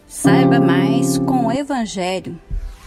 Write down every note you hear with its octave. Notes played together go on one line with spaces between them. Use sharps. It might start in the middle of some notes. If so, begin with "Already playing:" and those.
C#3 F3 C4 G4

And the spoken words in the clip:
Saiba mais com o Evangelho.